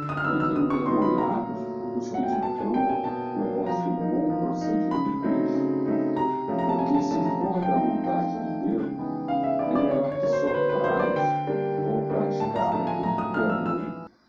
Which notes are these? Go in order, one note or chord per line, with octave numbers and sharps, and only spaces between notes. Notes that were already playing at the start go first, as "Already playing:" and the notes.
Already playing: D3 E6
D#6
F6
F#3 B3 D#4 E6
E6
D3 D#6
C#6
F#3 B3 D#4 C6
B5
A#2 A#5
F#3 A3
A#2
F#3 A3 F#5
G5
G#5
B2 A5
G#5
F#3 A#3 D4 G5
G#5
B2 A5
F#3 A#3 D4
F3 A#5
A#3 D#4
F3
A#3 D#4
C#3 B5
F#3 A3 C4 D#4
C#3
F#3 A3 C4 D#4
C3 A#5
F3 A3 C#4
A#5
A5
C3 G#5
A5
F3 A3 C#4 A5
A#5
F3 A5
G5
A3 C4 D#4
F3 G5
A3 C4 D#4
C#3
E3 G#3 B3 D#4
C#3 F5
E5
E3 G#3 B3 D#4 D5
D5
D3 C#5
C#5
F#3 A#3 C#5
C5
C5
D3 B4
B4
F#3 A#3 C5
D5
D3 G5
G3 A#3 D4
D3
G3 A#3 D4
A2 A5
A#5
F3 A3 D4 A5
G#5
A2 A#5
D#6
F3 A3 D4 F6
E6
E3 E6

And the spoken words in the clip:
fiquem envergonhados os que difamam o vosso bom procedimento em Cristo. Porque se for da vontade de Deus, é melhor que sofrais ou praticardes o que é bom,